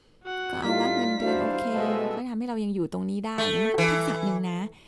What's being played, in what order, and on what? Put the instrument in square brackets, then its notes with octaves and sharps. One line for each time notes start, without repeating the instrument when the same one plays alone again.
[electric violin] F#4 F#5
[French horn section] A2 [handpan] G3 D#4 F5 [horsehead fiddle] F4 [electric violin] B6
[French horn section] E2 D4 F#4 [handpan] E4 [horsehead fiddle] C5 F5
[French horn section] B2 G#3 A3 [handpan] A4 D#5 [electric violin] E5
[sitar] A3
E3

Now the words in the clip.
ก็เอาว่าเงินเดือนโอเคก็ทำให้เรายังอยู่ตรงนี้ได้อย่างมันก็เป็นทักษะหนึ่งนะ